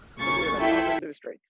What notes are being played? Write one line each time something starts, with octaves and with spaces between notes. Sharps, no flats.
B1 C#3 A#3 C#6 A6
E4 F4 A4 E5 G5